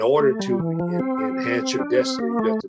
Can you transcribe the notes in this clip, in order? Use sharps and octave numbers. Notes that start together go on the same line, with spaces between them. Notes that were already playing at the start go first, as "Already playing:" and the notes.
A3
G3
E3
F3
C4
D4
C4
A#3
A3